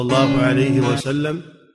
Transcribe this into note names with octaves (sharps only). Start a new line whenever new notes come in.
D2 C#4 D4
C#3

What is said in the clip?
الله عليه وسلم